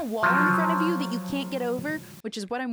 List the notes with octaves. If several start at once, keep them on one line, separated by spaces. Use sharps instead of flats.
F3 F#3